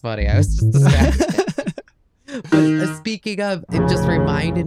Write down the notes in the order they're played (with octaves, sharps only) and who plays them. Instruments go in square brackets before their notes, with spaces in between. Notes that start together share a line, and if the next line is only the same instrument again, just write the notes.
[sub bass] B1
G2
G#1
A2
C#3
D#2
C2
[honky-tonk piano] D#3
[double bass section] F1 A#1 C#3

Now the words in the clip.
funny. I was just distracted. But uh, speaking of, it just reminded